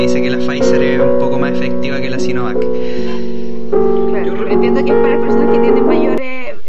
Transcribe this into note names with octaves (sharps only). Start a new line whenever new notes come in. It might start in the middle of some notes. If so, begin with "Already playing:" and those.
Already playing: B2 F#3 B4 C#5
B2 F#3 A#4 C5
B4 C#5
B2 F#3
B2 F#3
A4 B4
A#2 F#3
A#2 F#3 G4 A4
A#2 F#3 F#4 G#4
G#4 A#4
A#2 F#3 G#4 A#4
G#4 A#4
G4 A4
D#4 F4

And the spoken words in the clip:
dice que la Pfizer es un poco más efectiva que la Sinovac. Claro, pero entiendo que es para las personas que tienen mayores,